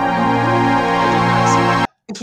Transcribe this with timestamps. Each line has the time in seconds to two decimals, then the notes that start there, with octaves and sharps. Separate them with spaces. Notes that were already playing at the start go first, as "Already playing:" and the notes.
Already playing: A#2 F3 A#3 C#4 G5 G#5 A#5 C6
0.59 A#5 C#6
0.97 C6 E6
1.35 E6 G6